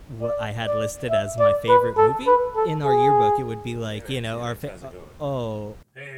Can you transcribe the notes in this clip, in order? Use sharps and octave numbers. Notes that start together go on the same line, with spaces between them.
D5
D5
E5
D5
B4
A4
B4
A4
G#4